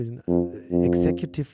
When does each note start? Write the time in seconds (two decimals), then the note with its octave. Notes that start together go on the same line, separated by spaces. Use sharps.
0.28 F2
0.72 F2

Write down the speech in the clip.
diesen äh, Executive